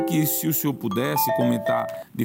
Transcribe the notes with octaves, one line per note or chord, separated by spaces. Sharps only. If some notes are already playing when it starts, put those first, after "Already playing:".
Already playing: E4 G4 C5 G5
D6
D6
A5
E5
D5
E5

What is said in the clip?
que, se o senhor pudesse comentar de